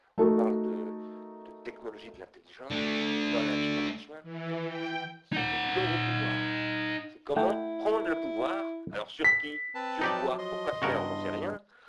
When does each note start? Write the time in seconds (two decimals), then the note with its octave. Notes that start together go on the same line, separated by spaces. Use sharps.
0.18 A3 D#4 F#4 A4 A#4
2.71 A3 D4
4.23 E3
4.68 G5
5.32 D#4 F#5
7.36 A3 E4 F#5 G5
9.24 B6
9.75 C4 B4 A5
10.01 F3 F#3 D#4 G4 D5
10.38 D#5 C6
10.82 E2 G2 C#3 E3 F#4 A#4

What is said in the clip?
on parle de, technologie de l'intelligence, de knowledge management, c'est du neuro-pouvoir. C'est comment prendre le pouvoir, alors sur qui, sur quoi, pourquoi faire, on n'en sait rien,